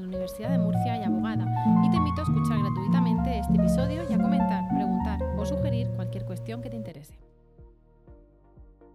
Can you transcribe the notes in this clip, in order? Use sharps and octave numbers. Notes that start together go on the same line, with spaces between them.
C2 C#5
A#2 F3 D#5
A2 F#5
A3 D#4
A#2
F#5
A5
F3 A3
C6
F2 C#6
D#6
C3 D#3 A#3
C#6
A#2 C6
A#5
F3 A#3
A5
C#2 F5
C#3 F3 A3
D#5
A2 C5
C#5
F#3 A3
F5
C2 A5
C3 F#3 A#3 C#4 F#5
D#2 A#5
C5
C#3 F#3
C#5
A#2